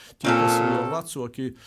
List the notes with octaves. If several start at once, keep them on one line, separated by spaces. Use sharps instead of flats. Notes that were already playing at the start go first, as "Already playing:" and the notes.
A#2 C4 C#4 A4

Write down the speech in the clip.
Tie, kas jau vecāki